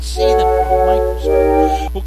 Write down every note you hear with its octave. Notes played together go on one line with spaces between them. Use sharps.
F#4 A4 C#5 F#5
F#4 A4 C#5
D#4 G4 A#4 C#5 G5